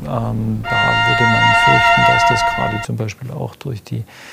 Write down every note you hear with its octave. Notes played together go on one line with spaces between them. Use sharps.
F5 A#5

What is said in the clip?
Ähm, da würde man fürchten, dass das gerade zum Beispiel auch durch die